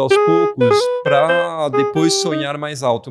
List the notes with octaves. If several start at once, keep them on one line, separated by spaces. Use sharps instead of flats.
G4
G#4
B4
G#4
B4
C5
C5
G#4
G4
D#4